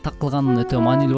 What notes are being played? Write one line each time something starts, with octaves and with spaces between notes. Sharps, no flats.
F#4
E4